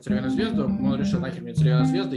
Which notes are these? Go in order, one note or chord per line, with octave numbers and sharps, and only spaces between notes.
G#3
C4
A#3
G#3
G3
C4
G#3
A#3
G3
F3
D#3
C4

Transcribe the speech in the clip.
в Цервеную звезду, но он решил нахер мне Цервеная звезда,